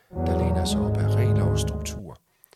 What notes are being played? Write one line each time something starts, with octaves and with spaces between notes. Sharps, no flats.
E2 F#3
G#1 D2 G#3